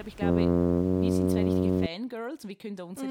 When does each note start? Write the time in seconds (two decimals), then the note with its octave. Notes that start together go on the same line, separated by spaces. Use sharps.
0.22 F2
0.82 F#2